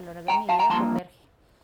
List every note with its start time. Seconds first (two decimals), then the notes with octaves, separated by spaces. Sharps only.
0.28 G5 A#5
0.49 F5 A5
0.59 G5 A#5
0.70 G2 F3 A#3 A5 C6